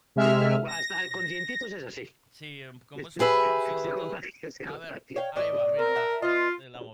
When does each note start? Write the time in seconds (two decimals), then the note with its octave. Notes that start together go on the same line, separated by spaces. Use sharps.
0.16 C3 G#3 E5 F6
0.67 A#6
3.19 G4 G#4 B4 E5
5.16 C#5 F5 G5
5.36 A2 D5 D#5
5.79 C4 A#4
5.95 E5 F#5 A5
6.22 B3 F4 D#5